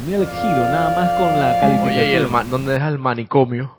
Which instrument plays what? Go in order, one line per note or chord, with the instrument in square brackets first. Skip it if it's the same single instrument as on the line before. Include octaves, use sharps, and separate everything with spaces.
[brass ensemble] F2 D5 F5
[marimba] G#3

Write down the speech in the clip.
Mira el giro, nada más con la calificación. Oye, ¿y el dónde deja el manicomio?